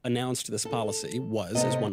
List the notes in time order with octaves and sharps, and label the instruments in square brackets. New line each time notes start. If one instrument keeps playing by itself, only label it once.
[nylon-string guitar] A4
[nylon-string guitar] C3 B3 A4 [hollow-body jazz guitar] D#5